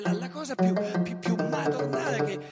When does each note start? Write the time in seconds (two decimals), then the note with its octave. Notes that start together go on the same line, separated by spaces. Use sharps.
0.06 F3
0.59 F#3
0.77 G#3
0.95 F3
1.26 F3
1.39 D#3
1.53 D#3
1.66 D3
1.79 C#3
1.93 C3
2.07 C#3
2.20 D3